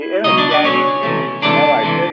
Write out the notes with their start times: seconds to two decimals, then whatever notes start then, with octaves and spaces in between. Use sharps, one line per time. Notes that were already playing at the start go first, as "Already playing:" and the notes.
Already playing: E4
0.24 C#2 B2 F#3 D#4 D#5
0.38 D4 D5
0.50 D4 D5
0.63 C#2 B2 F#3 C#4 C#5
1.03 C#2 C3 E3 A3
1.42 C#2 C3 E3 A3 D4 D5
1.82 C#2 C3 E3 A3